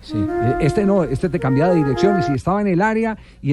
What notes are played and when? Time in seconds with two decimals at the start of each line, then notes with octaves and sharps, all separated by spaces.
0.08 D#4
0.27 F4
1.39 A#4
1.67 G#4
1.95 F4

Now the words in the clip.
sí. Eh, este no, este te cambiaba de dirección y si estaba en el área y